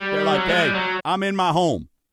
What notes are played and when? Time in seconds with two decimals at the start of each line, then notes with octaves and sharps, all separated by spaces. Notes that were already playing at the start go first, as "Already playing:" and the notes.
Already playing: G3
0.33 F#3
0.48 G#3
0.61 G3
0.74 F#3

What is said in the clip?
They're like, hey, I'm in my home.